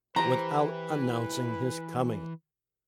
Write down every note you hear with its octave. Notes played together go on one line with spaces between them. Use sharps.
E3 G4 B4 C5 A#5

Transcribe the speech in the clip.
without announcing his coming